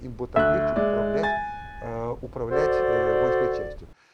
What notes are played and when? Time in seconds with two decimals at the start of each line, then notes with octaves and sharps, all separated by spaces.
0.36 D2 E5 F#6
0.76 G#3 D5
1.23 G#5 A6
2.51 F#4 A4 C5 D5